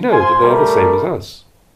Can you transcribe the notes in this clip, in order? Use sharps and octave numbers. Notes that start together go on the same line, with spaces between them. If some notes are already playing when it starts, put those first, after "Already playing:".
F4 C5 G#5 C6
G3 A3 A#4